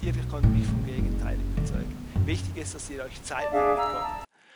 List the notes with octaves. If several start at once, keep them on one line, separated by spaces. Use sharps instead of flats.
B1
A2
C#3
F#1
D3
B3
F#2
D5 A5
D4 G#4 E5 F5
A#5 E6
A5